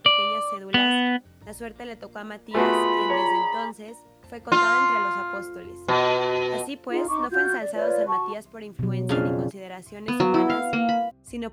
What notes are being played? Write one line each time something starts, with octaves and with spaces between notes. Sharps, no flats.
D5
B3
A3 B3 F4 F#4 G#4 D#5 B5 C6
C#5 D5 A#5
F4
B2
D#4 F4 G#4
D#4 C#6 D6
F4 F#4 G6
D5
F4 B4 C#5 D5
F#4 A5 C#6
B2 F#3
F2 C#3 D4 F5
B3
F#3
E4
F5
A#3
B5